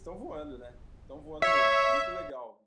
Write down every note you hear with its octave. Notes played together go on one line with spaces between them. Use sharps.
C#5 E5